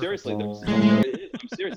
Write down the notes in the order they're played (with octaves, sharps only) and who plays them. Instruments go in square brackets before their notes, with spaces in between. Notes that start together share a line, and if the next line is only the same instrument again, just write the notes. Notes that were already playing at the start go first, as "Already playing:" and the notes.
[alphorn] G#2
[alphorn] A2 [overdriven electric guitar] G#3
[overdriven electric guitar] G#3